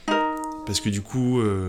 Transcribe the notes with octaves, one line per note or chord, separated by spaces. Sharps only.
D#4 A#4